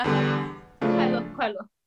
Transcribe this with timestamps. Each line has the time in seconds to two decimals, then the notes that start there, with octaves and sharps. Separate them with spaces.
0.04 E2 D3 G3
0.81 C#3 F3 A3 D4 F4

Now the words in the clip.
很快乐，很快乐，